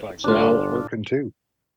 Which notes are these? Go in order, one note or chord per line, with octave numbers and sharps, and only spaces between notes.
G1 D4 F4